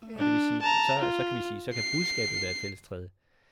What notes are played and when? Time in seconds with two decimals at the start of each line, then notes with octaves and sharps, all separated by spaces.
0.19 D4
0.62 A5 A#5
0.99 F4
1.74 C7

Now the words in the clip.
Ja. Og det vil sige, så, så kan vi sige, så kan budskabet være et fælles tredje.